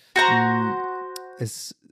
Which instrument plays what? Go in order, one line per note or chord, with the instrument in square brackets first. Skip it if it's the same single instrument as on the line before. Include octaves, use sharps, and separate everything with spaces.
[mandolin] F#4 C5 A#5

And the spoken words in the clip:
mh, es